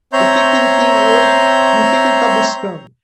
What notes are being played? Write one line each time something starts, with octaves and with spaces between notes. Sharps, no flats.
C4 C#5 E5 A#5 C6 G6